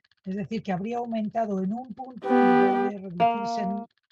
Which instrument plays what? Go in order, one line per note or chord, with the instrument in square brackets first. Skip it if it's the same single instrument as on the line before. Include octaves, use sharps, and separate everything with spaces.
[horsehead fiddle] B3 G4
[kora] A#3 F5